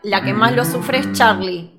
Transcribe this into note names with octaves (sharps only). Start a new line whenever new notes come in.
G#2
C3
A#2
C3
C#3
E3
F3
G#2
G2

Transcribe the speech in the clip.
la que más lo sufre es Charlie.